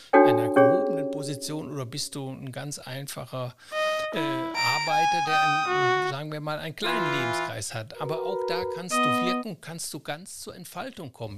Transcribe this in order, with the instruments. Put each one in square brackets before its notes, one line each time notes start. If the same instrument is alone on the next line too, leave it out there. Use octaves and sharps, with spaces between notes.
[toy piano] D4 D#4 F#4 A4 C#5 G5
C#4 G4 G#4 C#5
[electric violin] D#5
E4
A#5 D7
G#5
G5 D#6
F#4
[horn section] E3 F4
[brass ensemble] F#4 A#4 B4
[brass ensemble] B3 [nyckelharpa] D#5